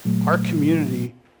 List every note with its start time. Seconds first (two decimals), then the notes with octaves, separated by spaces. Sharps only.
0.05 A#2 F#3 A3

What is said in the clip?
our community